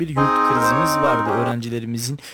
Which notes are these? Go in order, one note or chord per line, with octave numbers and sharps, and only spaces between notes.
C4 D#4 G#4 D#5
G#4
A#4
C5
C#5
A#4
G#3 C#4 G4 G#4